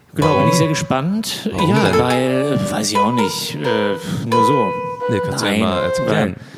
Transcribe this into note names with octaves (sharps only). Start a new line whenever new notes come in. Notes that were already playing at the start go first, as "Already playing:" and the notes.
B4 C#5
B4
A#4
G#4
A4
G#4
D5
B4
A#4
A#4 B4
A#4 B4
B4
C5